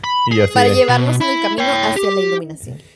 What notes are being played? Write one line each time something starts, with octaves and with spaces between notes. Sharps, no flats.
B5
G#4
B2
E4
C#5 G5
G4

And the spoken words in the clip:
Y yo así para de- llevarnos en el camino hacia la iluminación.